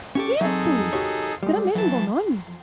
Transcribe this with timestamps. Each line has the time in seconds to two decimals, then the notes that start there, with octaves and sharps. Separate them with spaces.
0.15 C#4 G4 A4 C#6 D6
0.41 F#3 C4 D#4 G#4 A4
0.93 F#4 G4 C#5
1.43 G3 G#3
1.75 E3 F#3 A5